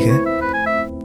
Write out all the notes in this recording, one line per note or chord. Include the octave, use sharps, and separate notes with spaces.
C#5
E5
B4
G#5
E5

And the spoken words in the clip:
है